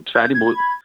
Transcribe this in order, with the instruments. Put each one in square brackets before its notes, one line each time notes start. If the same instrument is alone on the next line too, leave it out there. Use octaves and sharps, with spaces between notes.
[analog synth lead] G6
G#6
[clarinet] B5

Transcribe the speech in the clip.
Tværtimod.